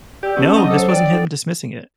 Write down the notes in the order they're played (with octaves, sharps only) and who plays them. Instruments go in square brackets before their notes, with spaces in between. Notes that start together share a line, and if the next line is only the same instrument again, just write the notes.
[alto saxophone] G4 [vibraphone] D5 E6
[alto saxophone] B3 [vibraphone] C#4 A5
[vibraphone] F#3 F#5 D6 [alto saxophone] D#5
[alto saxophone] A4 [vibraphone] C5 C#5
[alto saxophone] D5 [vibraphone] G5
[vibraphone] D#4 A4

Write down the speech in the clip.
No, this wasn't him dismissing it.